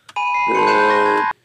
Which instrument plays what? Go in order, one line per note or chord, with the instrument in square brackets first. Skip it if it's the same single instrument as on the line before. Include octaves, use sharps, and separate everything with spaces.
[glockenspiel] G#5 B5 D#7
C7
A5 B5 C6 C#7
F#6 G6 C7 C#7 E7
A5 C#6 A#6
G#6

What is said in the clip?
ε,